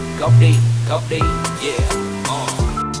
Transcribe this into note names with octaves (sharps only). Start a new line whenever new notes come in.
A#2 F4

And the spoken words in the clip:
khóc đi khóc đi yeah uh.